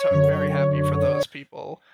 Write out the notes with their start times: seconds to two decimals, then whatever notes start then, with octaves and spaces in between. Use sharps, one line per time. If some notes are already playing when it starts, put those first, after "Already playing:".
Already playing: C#5
0.11 F#2 D3
1.07 D3